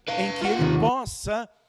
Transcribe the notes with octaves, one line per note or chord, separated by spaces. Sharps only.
B4 F5
F4 F#5
D#2 C3 D#3